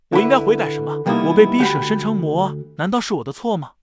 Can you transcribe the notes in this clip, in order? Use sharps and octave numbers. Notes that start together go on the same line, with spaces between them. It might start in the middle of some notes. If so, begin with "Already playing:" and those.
D3 E4 B4
C3 G3 A#3 B3 D#4 E4
D2 G4 F#5 B5